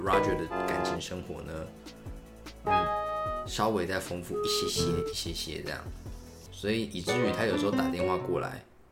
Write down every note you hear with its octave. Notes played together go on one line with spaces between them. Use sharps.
D#3 B4
F#2 F4 G#4 A5
G#4 D#5 G#5
G#4
F1 E2 A4
G#4 B4 D5 F#5
F2 C5 D#5
E3 D4
C4 C5
F#4 C#5
C3